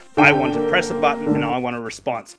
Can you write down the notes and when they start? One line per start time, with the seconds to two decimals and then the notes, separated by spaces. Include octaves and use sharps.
0.17 D3 G5
0.53 A#3
0.90 A#3
1.26 D3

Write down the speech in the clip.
I want to press a button and I want a response.